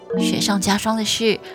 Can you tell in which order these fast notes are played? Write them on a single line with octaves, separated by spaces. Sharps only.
A#4 F#3 A#3 D#4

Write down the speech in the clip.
雪上加霜的是，